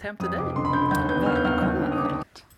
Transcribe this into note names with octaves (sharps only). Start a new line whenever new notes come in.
F2 D#6
F1 D6
D3 C6
B5
D3 G6
D#2 G6
B3 G6
D#2 F6
G6
D#2 F6
D#2
D3
D#6
D3 D6